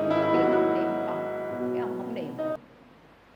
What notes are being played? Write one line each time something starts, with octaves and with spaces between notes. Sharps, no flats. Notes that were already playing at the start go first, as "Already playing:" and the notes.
Already playing: G#2 D#3 G#3 C#4 D#4 E4
E4
E4
F#3 F#4
B2 F#3 B3
D#4